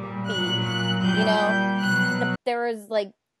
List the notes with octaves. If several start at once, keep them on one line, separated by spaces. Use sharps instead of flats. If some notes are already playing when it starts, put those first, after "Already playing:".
Already playing: A#2 G3
A#2 F#3 F#6
F#6
A#2 G3 G6
B2 F#3 F#6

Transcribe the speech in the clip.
B. You know, the there was like